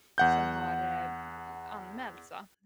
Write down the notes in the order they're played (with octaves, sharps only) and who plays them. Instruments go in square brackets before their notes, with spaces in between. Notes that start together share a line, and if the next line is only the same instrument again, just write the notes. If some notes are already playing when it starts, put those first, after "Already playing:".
[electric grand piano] E2 F#5 G6